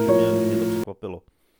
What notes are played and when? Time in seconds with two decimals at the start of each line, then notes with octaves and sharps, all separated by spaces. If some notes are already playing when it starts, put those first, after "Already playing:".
Already playing: A2 A#4
0.08 F3 C#5
0.31 A2
0.54 F3